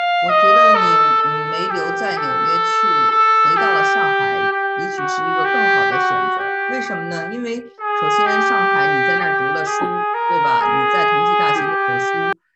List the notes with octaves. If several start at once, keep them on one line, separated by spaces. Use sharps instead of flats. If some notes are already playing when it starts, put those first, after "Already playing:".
Already playing: F5
D#5
A4
A4
G4
A4
A4
G4
G4
F#4
G4
F#4
G4
G4
G#4
G4
G4
G#4
A#4
G#4
G4